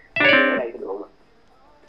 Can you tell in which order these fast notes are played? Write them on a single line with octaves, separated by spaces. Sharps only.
E5 D4 C#5 D5 C4